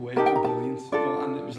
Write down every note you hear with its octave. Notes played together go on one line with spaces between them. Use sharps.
D#4 G4 A#4 A5
G5
A#5
A5
D4 F4 A4 D5